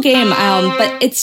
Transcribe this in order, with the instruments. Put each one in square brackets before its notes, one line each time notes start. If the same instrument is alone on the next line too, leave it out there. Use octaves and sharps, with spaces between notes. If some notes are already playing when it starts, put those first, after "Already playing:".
[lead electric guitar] C4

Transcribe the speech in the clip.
game. Um, but it's